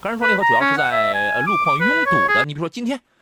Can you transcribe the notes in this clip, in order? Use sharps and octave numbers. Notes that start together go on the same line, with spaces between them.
B4
A#5
C#4
F#5
E5
G#5
D6
D6
B4
C#5
G#4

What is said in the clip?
干式双离合主要是在呃路况拥堵的，你比如说今天，